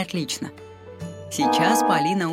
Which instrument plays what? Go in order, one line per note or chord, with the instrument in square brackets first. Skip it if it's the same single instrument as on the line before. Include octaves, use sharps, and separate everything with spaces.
[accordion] A#3 B3 D#4 [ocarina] G#5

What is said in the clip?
отлично. Сейчас Полина